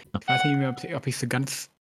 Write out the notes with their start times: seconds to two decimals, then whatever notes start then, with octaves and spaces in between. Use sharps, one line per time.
0.28 F#5